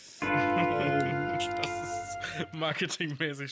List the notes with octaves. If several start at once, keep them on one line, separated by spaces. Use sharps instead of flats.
F#1 G#2 D4 F4 A4 B4 F5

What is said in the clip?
ähm, Das ist marketingmäßig